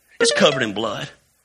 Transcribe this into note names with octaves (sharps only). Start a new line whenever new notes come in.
A#4
D5
C5
E5